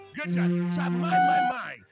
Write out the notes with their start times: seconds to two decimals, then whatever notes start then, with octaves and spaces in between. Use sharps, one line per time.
0.23 F3
1.11 F#5 G5